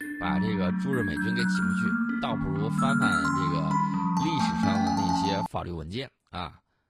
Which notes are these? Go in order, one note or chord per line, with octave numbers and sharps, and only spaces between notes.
D4 A6
F#3
F#3
A3
D4 G#6
F#3 G6
F#3 F#6
F6
A3
F6
A#3
C#4
D#3
G3
A#3 E6
F6
C#4 F6
E6
D#3 C6
G3
C#4 B5
F3
F3 A5
A3 G#5
C#4 G#5
G5
F3 G#5
A5
F3 G#5
A5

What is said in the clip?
把这个驻日美军给挤出去，倒不如翻翻这个历史上的那些法律文件啊，